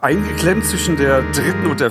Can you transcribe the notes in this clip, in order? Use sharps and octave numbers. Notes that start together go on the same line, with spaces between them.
D#2 D3 G#3 A#4
D#2 D3 G#3
D#2 D3 G#3
G2 F3 G#3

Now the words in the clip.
eingeklemmt zwischen der dritten und der